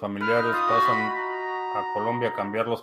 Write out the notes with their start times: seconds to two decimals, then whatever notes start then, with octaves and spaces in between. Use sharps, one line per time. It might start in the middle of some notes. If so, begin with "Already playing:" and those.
0.21 B4 F6
0.37 D#4
0.53 F4 D#6
0.68 F#4
0.84 B5
1.16 A#5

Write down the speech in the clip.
familiares pasan a Colombia cambiarlos